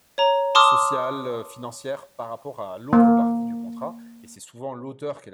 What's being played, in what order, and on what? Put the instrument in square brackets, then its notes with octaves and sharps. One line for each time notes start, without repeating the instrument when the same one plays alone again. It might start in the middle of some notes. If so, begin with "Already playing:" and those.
[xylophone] C#5 A#5
A5 C6 D6 D#6 F6
[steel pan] A#3